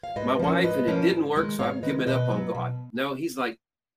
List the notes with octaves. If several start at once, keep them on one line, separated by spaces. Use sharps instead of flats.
F5
G#2 B4 D#5
F3 A#3 C#4
G#2 B4 D#5
F3 A#3 C#4
G#2
D#3 G#3
G#2 C#5 F5
D#3 G#3 B4 D#5
B2 B4 D#5
F#3 B3
B2